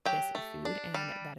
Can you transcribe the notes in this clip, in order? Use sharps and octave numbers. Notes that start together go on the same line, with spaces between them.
F#3 G4 G5
A3
D4
G3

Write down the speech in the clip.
this food. And that